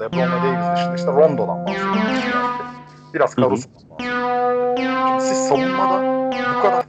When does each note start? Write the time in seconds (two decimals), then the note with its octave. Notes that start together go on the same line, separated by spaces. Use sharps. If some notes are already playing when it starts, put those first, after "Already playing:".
0.12 F3
1.67 G3
1.93 A3
2.08 C4
2.19 B3
3.99 B3
4.77 C4
5.55 C4
6.32 B3